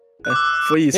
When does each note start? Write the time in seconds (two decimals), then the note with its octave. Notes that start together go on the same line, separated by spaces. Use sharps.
0.25 F#6
0.30 D6
0.36 E6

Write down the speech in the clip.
É, foi isso.